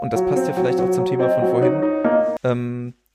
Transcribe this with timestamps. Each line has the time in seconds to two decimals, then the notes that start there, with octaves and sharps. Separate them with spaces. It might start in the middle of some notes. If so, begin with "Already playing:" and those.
Already playing: F5
0.15 F#3
0.36 C4
0.57 F#3
0.79 F#3
0.99 F#3
1.19 C4 D#5
1.42 F#3
1.61 D#4 C#5
1.82 D#4
2.05 A#3 D#5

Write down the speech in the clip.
und das passt ja vielleicht auch zum Thema von vorhin, ähm,